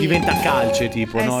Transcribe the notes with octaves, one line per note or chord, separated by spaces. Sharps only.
G#5
G5
G#5
A5
C#5